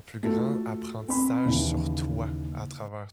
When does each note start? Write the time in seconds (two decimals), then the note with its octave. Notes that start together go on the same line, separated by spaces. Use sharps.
0.23 A3 F4 F#4 A4
1.08 C4 B5
1.45 D#2 C#3 E3